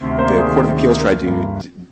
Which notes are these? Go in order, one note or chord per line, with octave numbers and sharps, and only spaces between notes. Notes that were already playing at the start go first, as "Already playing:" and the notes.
Already playing: D2 C3 D#3
A#3 C5
D5
G#4 C5
D#3
D2
A#3 A#4
G2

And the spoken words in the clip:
The Court of Appeals tried to d-